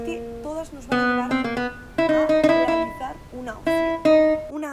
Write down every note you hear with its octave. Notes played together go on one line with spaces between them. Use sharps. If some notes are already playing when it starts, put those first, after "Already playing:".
Already playing: A#3
B3
C4
A#3
B3
E4
D#4
D#4
D#4
E4
E4
E4
D#4